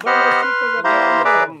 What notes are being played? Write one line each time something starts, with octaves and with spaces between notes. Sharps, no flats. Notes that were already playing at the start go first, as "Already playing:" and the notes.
B3 G4 C5 D#5 F#5 F6
B4 C6 F6
E4 G4 C5 F5 A#5 C6
G#4 B4 D5 E5 A#5 D6